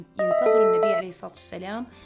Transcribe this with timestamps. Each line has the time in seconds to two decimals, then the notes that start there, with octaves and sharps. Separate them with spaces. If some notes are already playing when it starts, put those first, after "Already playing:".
0.19 D#5
0.31 E5
0.46 A4
0.83 E5